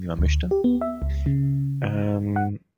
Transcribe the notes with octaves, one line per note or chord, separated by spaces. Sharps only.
D2
G4
B3
E5
C#2
C#3
F#5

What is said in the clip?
wie man möchte. Ähm,